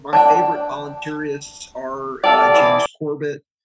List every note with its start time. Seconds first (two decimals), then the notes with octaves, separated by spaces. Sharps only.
0.13 D4 G5
2.24 G4 A4 D5 F5
2.54 E3 G#4